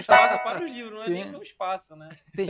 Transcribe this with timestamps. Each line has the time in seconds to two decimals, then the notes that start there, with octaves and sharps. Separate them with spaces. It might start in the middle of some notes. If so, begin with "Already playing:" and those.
0.11 D#5 E5 F#5 A5 B5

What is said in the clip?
espaço para os livros, não é Sim. nem no espaço, né? Tem